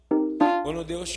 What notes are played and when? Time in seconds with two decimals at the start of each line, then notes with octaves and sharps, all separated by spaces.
0.11 C4 D#4 G4 A#4
0.41 D4 F4